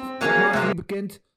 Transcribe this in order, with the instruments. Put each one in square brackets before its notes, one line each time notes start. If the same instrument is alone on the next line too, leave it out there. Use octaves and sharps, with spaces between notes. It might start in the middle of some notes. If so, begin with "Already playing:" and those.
Already playing: [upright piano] C4
[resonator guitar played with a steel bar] F#3 A#3 C#4 G#4
[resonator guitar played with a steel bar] C3 F#3 A#3 [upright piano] G#3